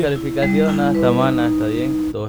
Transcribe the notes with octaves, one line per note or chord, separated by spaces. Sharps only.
E4
G3
E4
B4
D#4